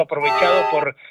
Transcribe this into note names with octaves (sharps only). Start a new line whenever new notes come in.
G4 G#4 D#5 E5 A5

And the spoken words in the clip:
aprovechado por